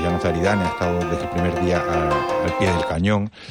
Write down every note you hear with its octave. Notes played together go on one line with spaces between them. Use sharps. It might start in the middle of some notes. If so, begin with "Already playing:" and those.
Already playing: G4
F3
F3
A#3 A#4
A#3
F3
F3
C4
F3
F3
F3
F3
C4 C5
D#3
C4
C4 A#4